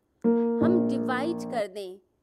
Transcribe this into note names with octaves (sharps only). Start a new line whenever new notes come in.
A#3
A#1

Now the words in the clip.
हम डिवाइड कर दें